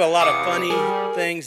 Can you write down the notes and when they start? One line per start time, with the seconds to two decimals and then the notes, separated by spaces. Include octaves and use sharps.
0.20 E2 C3 F5 D6 D#6 C#7
0.70 G3 G#4 A#4